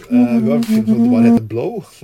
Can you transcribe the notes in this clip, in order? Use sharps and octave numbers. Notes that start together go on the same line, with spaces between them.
B3
A#3
A3
A#3
A3
A3
A#3
B3
A#3